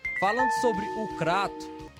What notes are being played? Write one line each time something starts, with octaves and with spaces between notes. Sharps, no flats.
C7
B6
A#6
A#4 A5 A6
D#4
F#4
D#4
A#4
D#4